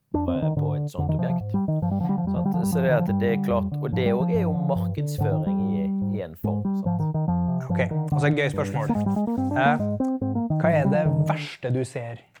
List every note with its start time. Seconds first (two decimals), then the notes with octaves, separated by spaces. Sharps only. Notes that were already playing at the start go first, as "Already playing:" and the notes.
0.14 F2 D4
0.28 C4
0.35 D3
0.42 D#3
0.56 G#2 D3
0.98 F2 D3
1.09 D#3
1.19 C3 F3
1.30 F3
1.40 G#2
1.54 G3
1.68 D#3
1.82 G2 F3
1.91 G3
2.01 D3 F3
2.09 G3
2.18 F3
2.24 F2 G3
2.36 F3
2.45 D3 G3
2.54 F3
2.63 G2 G3
2.72 F3
2.87 D3 D#3
2.99 F3
3.08 G2 G3
3.29 D3
3.50 F2
3.72 D3
3.92 G#2 F3
4.06 G3
4.20 F3
4.34 G2
4.55 D3
4.76 G2
4.97 D3
5.18 G#2 D3
5.31 D#3
5.46 G3
5.59 G#2
6.01 G#2
6.44 G#2 G#3
6.65 G3
6.85 G#2 F3
7.00 D#3
7.14 D#3
7.28 F2 F3
7.48 C3
7.69 G2 F3
7.90 D3 D#3
8.12 G2 D3
8.33 D3
8.53 G2
8.75 D3
8.89 A#3
8.95 G#2 G#3
9.06 G3
9.16 G#3
9.27 A#3
9.37 G2 C4
9.51 D4
9.58 D3
9.65 A#3
9.79 G#2 G#3
10.00 C4
10.21 G#2 C4
10.35 A#3
10.50 D#3
10.63 G#2 F3
10.73 D#3
10.85 G3
10.94 F3
11.05 G2 D#3
11.26 D3